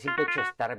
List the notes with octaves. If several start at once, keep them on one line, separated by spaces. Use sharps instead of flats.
F4
F#4
F4
F#4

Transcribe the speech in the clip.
simple hecho de estar